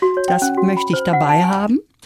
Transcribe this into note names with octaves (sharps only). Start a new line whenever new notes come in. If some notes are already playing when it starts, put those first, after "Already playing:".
F#4
C#5
G5
C#4
F#4
B5
C5
F#5
A5
G#5